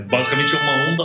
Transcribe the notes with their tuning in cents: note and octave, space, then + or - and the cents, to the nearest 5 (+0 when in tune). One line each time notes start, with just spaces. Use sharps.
A4 +0